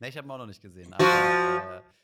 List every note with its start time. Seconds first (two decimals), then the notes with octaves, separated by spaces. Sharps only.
0.99 F3 F#4